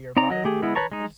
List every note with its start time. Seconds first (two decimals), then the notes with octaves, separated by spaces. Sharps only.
0.17 C4 D#4 D5 A#5
0.30 F#3 D#5
0.45 A3 G4 G#4
0.62 G#3 B3 E4
0.75 B4 C#5 A5 A#5 C#6
0.92 G#3 D#4